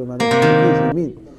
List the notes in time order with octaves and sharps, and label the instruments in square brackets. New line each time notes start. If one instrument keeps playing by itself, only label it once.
[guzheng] A#3
C3
D#3